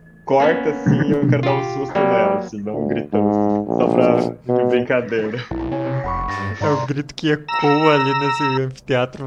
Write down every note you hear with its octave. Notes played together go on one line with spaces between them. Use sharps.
A#3 B3 C#4
F4 G4
F#3 G3 A#3
D2
G#2
A#1
B2
B1 E4
C3 C#5 G#5
F1 F#5 B5 C#6
G2 A6 A#6
G#2 D5 A#5 C6
A#5 E6